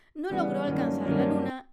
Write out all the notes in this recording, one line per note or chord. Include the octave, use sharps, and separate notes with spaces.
C#3 E3 G3 B3
G2 D#3 F#3 A#3 C#4
G2 D#3 F#3 A#3 C#4